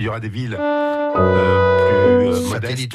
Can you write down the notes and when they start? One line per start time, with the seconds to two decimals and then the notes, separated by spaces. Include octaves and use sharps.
0.56 D4
1.15 F#2 B4 D#6
2.04 B3